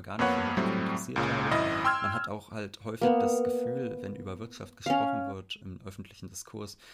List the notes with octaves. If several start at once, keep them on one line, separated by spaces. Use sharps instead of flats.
F2 A#3 B3 B4 C#5 F#5
A2 F#3 G3 A3 C4
C#2 A#2 C#3
G#1 F#2 E4 D#5
G5 C6 E6 F6 G#6
A#3 B3
C#4 F5